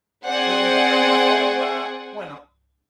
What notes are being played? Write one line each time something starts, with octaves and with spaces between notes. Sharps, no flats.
C4 G#4 C5 D5 F#5 G#5